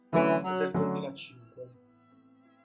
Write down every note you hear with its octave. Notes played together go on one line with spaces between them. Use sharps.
D3 E3 F#3 A3 C#4
F#3
D3 F#3 A3 C#4